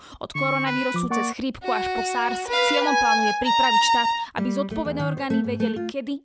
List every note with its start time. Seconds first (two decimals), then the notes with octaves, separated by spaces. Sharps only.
0.35 D3 C#6
0.66 B4
0.94 F3 D6
1.10 A#3 D5 F#5 C#6
1.63 F#4
2.48 B4 F5
2.84 G#5
3.45 A#5
4.38 G3
4.71 A3
4.85 E2
5.00 D#3
5.17 C5
5.30 A3
5.44 G#2
5.60 A3
5.76 F4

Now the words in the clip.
od koronavírusu cez chrípku až po SARS. Cieľom plánu je pripraviť štát, aby zodpovedné orgány vedeli, kedy